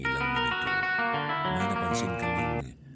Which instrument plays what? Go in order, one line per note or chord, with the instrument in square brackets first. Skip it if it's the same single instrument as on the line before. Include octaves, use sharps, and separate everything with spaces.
[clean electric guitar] A#4
B3
A#4
F#4
F#4
F#4
A#3
D3
E4
F#3
A#3
A#3
A#2
A#2
D4
A#2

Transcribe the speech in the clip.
ilang minuto, may napansin kaming